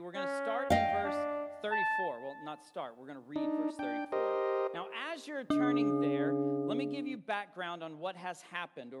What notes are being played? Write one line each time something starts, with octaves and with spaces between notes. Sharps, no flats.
C#4
D#5 F5 G5
D4
A5
D4 D#4
D4 G5
G4 A#4 C5 D#5
C#3 D4